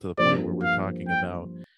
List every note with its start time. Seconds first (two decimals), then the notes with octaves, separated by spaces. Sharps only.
0.18 G2 F3 A#3 G4 C5 D5
0.63 F5
1.08 G5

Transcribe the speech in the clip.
to the point where we're talking about